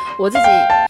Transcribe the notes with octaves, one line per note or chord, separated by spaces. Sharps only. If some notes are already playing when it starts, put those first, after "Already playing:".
Already playing: C6
F5
G5
A5